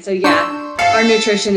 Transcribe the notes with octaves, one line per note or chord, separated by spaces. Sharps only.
D4 C6 C#6 E6 G6
A4 F5 C7 C#7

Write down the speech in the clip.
So yeah, our nutrition